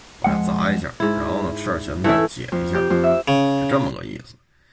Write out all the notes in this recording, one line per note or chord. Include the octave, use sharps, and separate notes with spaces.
F2 G#3 F#5
G#2 E4
E3 A3 E4
F2
G4
F2
E5
C#3